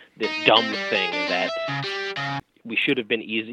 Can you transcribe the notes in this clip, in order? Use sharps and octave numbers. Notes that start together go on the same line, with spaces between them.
D#4
C4
G3
G#4
D4
C4
E5
C#3
G3
C#3